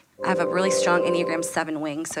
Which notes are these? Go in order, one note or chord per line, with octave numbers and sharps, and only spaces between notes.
A#1 G2 C5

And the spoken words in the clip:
I have a really strong Enneagram 7 wing. So,